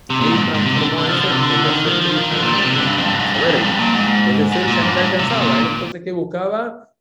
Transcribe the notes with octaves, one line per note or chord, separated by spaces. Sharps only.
C3
A#2
G#2
G#2
C3
D3
D3
F3
D3
C3
D3
D#3
F3
F3
D#3
D3
A#2
G3
C3
D3
G2
F2
G2
G#2
G2
F2
G2
A#2
G#2
G#2
A#2
G2
G#2
C3
C3
A#2